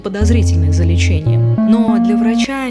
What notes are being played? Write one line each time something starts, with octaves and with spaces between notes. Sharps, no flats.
E2
F2
A#2
A3
A#3